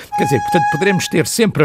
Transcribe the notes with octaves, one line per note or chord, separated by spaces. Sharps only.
G#5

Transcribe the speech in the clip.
Quer dizer, portanto, poderemos ter sempre